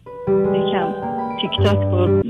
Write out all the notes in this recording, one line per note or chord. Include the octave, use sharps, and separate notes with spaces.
B4
G3
G#3
G5
A#3
B5
D7
E5
G2
G3